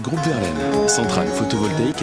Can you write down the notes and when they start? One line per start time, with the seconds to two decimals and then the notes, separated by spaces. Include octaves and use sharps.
0.17 F4
0.33 A2
0.55 C#3
0.72 G#3
0.88 F#5
1.05 F#3
1.27 C#4
1.54 A#4
1.69 D#3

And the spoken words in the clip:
Groupe Verlaine, centrale photovoltaïque